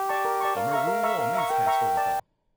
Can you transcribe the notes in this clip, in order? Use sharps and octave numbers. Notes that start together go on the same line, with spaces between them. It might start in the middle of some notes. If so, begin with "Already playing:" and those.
Already playing: G4
D5 A5 C#6
A#4
D5 A5 C#6
A#4 F5
E5 A#5 C#6
A#4
E5 A#5 C#6
A#4 F5
E5 A#5 C#6
A#4 G5
E5 A#5 C#6
A#4
D5 A5